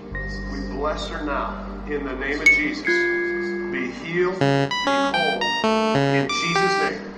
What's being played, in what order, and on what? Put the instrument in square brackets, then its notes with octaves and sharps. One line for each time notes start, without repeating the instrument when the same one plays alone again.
[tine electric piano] G1 A#6
[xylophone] C#7
[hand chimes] F4 G#6 C7 C#7
[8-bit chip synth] C#3
B5
C#4
G5
A#5
A3
C#3
D6
G4